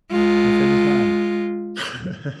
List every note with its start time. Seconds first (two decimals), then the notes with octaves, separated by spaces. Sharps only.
0.11 G#3 F4